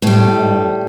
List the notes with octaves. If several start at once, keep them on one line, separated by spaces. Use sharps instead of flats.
A2 G3 A4